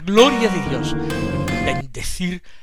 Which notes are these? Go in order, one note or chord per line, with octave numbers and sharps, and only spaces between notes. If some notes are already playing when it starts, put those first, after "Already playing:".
G3 C4 F#4 G4 A#4 B4
E2 D3 D#3 A#3
F#1 C5
F1 D#2 F4